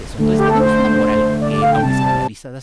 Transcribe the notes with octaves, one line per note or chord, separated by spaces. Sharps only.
D3 A3
G4
A4
C5
D5
D5
F5
G5
C3 G3 A5